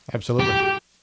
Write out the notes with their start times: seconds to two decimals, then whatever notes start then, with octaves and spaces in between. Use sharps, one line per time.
0.40 G4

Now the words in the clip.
Absolutely.